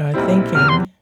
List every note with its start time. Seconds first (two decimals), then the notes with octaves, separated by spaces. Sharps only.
0.14 B1 A#2 G3 C4 E4
0.55 E2 C3 E3 F6
0.69 C6